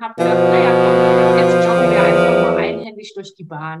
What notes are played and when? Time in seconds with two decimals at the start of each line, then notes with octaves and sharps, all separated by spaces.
0.19 B2 F3
1.75 E2